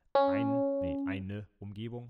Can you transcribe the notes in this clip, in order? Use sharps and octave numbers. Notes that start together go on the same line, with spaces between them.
C#4